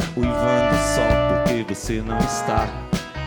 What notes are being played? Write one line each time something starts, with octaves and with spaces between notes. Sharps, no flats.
D4 D5 E5
G#3 A#3 G#4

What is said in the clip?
uivando só porque você não está.